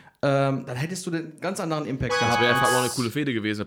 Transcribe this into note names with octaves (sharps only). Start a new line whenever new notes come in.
B4 G#5 C#6 D#6 F#6 G#6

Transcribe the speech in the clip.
Ähm, dann hättest du den ganz anderen Impact gehabt. Das wäre allem auch eine coole Fehde gewesen.